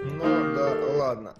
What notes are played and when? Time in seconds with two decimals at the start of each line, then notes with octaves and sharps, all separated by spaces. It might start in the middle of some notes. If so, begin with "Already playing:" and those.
Already playing: G4
0.23 D#3 A#3 D#4
0.67 A4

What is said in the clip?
Ну, да, ладно.